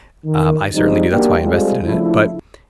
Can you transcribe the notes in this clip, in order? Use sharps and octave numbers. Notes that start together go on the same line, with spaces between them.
D#3
F3 G3 G#3 C4 D#4
G3 A#3 B3 D4 F#4 G4
G3 G#3 C4 F4 G#4 A4
C#3 F3 A3 D4 E4